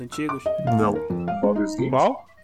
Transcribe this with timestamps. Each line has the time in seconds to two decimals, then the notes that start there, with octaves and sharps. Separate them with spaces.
0.12 E6
0.29 D6
0.46 D#5
0.67 F5
0.80 D#2
0.95 A#4
1.10 F2
1.28 F5
1.43 G#3
1.56 D#4
1.78 C3